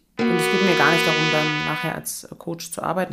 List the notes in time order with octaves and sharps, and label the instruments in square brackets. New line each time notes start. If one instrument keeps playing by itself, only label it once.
[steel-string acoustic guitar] A#3 F#4 [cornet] B3